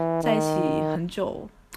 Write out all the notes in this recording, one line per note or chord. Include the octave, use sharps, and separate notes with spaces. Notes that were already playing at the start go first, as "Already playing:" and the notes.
Already playing: E3
D#3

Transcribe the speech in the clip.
在一起很久，